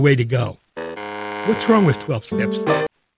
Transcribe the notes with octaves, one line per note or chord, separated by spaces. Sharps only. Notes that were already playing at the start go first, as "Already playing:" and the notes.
E2
G#2
A#4
G3 A3
C3 D#3 D5